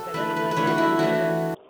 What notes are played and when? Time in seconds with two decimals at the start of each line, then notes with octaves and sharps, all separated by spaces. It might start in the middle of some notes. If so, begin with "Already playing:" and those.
Already playing: F#4 A4
0.14 E3 A3 D4 B4
0.36 B4
0.51 B4
0.56 E3 A3 D4 C#5
0.67 F#4
0.78 E4
0.99 E3 A3 D4 F#4